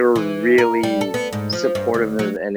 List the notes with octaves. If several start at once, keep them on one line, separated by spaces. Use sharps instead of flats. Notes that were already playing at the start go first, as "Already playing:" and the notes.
E3
A#4
G3
A4
B3
G#2
F3
G2
D2
F#3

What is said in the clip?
were really supportive of and